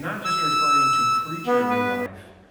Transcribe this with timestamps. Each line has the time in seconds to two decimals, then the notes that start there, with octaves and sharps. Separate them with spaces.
0.25 E6
1.46 B3
1.70 B4